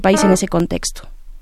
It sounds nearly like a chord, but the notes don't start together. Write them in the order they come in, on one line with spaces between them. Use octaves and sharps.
D#4 D4 A4